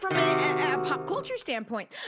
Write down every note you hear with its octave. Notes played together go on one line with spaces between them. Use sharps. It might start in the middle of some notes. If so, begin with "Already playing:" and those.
C3 D#3 F#4